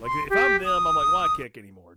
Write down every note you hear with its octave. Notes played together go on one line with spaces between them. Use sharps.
C6
G4
D#6